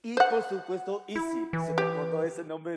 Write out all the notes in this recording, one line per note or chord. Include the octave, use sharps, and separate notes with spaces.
C5 F#5
E4
E3
G4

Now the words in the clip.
y por supuesto Easy. ¿Se te acordó ese nombre